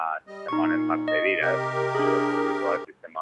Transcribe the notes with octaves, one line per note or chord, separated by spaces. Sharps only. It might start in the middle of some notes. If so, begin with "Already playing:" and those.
G3 D#5
A#2 D#4 C#6
D#5
C3 G4 A#4
D4 G#4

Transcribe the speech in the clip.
sistema honen parte dira, ez? instituzio publikoa sistema